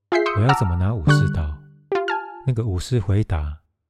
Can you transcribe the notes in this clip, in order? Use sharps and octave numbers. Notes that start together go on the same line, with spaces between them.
F4 G#4 E5 G6 B6 C7
C6 D#6 E6 G6 C#7
F#5 A5 A#5 D6 E6 F6
D3 G3 C#6 F#6
F4 G4
G#5 A5 F6